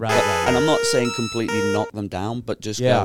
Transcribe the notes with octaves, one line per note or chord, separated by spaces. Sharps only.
G#4 A4 B4
A#4
E6
A#4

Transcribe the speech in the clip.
right, But- right, right. And I'm not saying completely knock them down, but just Yeah.